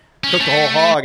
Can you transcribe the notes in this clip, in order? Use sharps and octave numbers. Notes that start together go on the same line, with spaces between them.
C#4
A3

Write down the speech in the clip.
cooked a whole hog.